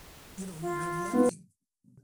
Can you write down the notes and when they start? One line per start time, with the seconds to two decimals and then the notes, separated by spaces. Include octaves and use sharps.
0.61 F4
1.13 B3